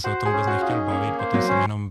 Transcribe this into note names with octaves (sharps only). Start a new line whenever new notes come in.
F#4 C5
G#4
C#4
F#4
F4 G#4
D#4
A#3 C#4
C5
F#3
C#4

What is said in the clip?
se o tom vůbec nechtěl bavit, potom jsem jenom